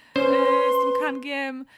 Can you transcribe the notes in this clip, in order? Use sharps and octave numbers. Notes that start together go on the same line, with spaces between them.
C#4 B4 C5 C6